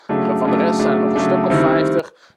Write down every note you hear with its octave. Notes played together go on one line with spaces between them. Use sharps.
C#3 F#3 A3 D4
C#3 F#3 A3 D4
C#3 F#3 A3 D4
C#3 F#3 A3 D4
D#3 G3 C4 E4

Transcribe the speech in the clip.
Van de rest zijn er nog een stuk of vijftig.